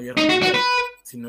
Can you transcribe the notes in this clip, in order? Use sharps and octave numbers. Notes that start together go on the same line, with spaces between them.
D#4
F#4
F#4
B4